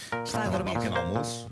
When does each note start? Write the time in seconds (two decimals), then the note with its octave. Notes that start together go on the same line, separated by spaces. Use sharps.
0.12 A#2 A#4
0.34 A#2
0.54 F3
0.75 A#2
0.95 A#3 C5
1.16 A#2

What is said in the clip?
Está a dormir. pequeno almoço.